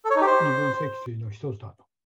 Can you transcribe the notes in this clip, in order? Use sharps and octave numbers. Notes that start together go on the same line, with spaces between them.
A4
C#5
D#4
G4
C5